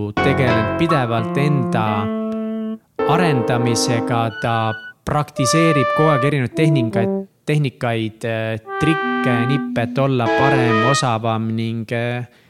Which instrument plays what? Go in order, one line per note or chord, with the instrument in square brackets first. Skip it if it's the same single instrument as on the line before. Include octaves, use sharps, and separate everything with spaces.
[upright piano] F#1 C#7 [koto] F#4
[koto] E4 C5
[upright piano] C#6 E6
[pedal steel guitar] F3
[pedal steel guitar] A3 [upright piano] E5
[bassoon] D#3 [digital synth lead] C4 [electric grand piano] A4
[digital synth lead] F#6
[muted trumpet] D5
[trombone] E4
G3
[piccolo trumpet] G4
[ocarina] B3
[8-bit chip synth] E4 [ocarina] A4 [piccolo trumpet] G#5
[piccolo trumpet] D#5